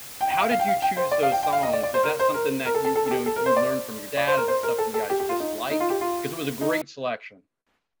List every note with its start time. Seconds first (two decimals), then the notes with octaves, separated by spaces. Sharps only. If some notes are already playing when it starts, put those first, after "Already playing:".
0.21 G5
0.31 G5
0.41 F5
0.51 F5
0.59 G5
0.68 F5
0.82 G5
0.97 C5
1.12 D5
1.23 F5
1.32 G5
1.43 G5
1.53 F5
1.63 D#5
1.73 D5
1.83 D5
1.94 C5
2.04 A#4
2.19 C5
2.34 A#4
2.65 A#4
2.75 A4
2.85 A4
2.95 A4
3.06 A4
3.11 G4
3.26 A4
3.36 A#4
3.46 C5
3.57 D5
4.17 D5
4.27 C5
4.37 A#4
4.48 C5
4.63 A#4
4.78 A4
4.94 A4
5.10 G4
5.20 G4
5.29 F4
5.40 D#4
5.71 D#4
5.80 F4
5.90 G4
6.01 F4
6.61 D#4